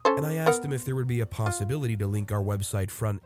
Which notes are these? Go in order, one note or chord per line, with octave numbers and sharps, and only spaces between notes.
C#4 A4 C5
B3 A#4 F#5
F4